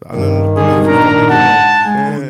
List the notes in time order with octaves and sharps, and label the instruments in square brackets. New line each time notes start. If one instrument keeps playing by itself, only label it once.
[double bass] G2 [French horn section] D#3
[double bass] D3 G3 [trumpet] G#4
[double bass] A#2 D4 [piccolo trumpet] A#4 [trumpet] A#5
[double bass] G#2 [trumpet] F#5 [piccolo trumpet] A5
[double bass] G#3 [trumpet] G#5